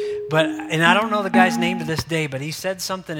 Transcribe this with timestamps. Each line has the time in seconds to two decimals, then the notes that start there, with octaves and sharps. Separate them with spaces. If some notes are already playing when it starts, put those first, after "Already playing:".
Already playing: G#4
0.39 D#4
0.86 A#3
1.34 A#3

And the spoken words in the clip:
But, and I don't know the guy's name to this day, but he said something